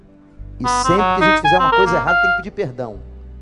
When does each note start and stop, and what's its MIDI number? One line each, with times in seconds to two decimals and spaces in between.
0.65 0.80 59
0.84 0.96 60
0.98 1.16 54
1.21 1.36 63
1.44 1.55 80
1.59 1.72 60
1.72 1.82 70
1.86 2.02 58
2.07 2.36 77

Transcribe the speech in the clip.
E sempre que a gente fizer uma coisa errada, tem que pedir perdão.